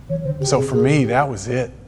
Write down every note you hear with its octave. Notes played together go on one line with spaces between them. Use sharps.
E3 C#5
D3 C5
C#3 G4
C3 G#4
B2 G#4
G4